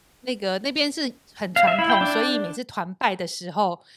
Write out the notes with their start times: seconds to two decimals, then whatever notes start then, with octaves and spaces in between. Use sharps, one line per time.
1.56 F5
1.67 E5
1.79 E4
1.90 G5
2.01 D4